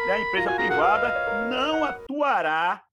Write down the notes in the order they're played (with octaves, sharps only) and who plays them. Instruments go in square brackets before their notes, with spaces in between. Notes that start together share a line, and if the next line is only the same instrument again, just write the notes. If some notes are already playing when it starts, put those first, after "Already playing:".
Already playing: [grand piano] A#4 [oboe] B5
[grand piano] F4 [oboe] A#5
[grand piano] F#4 [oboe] G#5
[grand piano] G#4 [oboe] A#5
[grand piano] A#4 [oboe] F#5
[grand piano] B4 [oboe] F5
[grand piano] D#5
D#5
C#5
A#4
[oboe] F#5